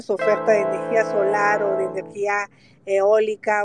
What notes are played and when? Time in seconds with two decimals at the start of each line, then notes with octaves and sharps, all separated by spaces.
0.19 E3 A3 D4 C5 E5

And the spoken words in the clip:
su oferta de energía solar o de energía eólica,